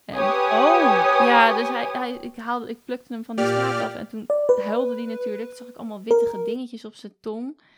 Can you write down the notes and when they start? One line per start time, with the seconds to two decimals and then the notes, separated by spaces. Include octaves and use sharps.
0.14 G4 B4 C#5 G#5 D#6
3.37 A#2 G4 D5 F6
4.30 D5
4.49 B4
6.11 A#4